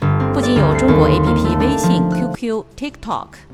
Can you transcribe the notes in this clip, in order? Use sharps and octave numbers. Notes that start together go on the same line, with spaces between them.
G1
C4
D5
D2
C7
D#2
C6
A#3
A3
D4
F3
F#6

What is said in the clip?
不仅有中国 APP 微信、QQ、TikTok、